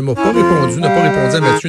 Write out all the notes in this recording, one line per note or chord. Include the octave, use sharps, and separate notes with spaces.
C#4 E4
F2 F4
G3 F5
D#5
D#3 G#4